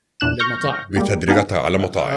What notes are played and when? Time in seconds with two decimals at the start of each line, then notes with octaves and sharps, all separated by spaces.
0.20 E2 A#2 D4 F#6 E7
0.39 C#6 F6 G6 A#6
0.96 G3 G#3 A#3 G4
1.28 B3 D4 D#4 F5 F#5 G#5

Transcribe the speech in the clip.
للمطاعم. بتدريجاتها على مطاعم.